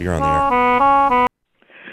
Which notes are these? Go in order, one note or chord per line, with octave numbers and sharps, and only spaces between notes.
C#4
B3
C#4
B3